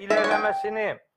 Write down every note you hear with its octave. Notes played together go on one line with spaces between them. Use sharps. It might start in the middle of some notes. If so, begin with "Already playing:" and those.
E5
D5
C#5
G5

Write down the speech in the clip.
ilerlemesini